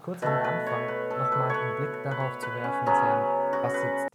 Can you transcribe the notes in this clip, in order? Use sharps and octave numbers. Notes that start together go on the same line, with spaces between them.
B2 A3 B4
B4
C#5
B4
A4
B4
B4 C#5
B4
C#5
B4
C#4
C#3 F#3 B3 C#4
F#4
B4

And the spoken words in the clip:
kurz damit anfangen, nochmal einen Blick darauf zu werfen, Sam, was jetzt,